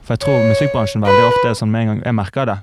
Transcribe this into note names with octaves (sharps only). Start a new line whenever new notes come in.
C#5
B4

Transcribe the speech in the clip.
For jeg tror musikkbransjen veldig ofte er sånn med en gang Jeg merker det.